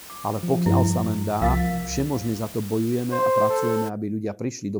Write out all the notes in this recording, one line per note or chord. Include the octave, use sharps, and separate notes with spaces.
D6
F3
G2 E4
C2 F3 A#4 F5 A6 B6
C5
A4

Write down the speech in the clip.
ale pokiaľ sa len dá, všemožne za to bojujeme a pracujeme, aby ľudia prišli do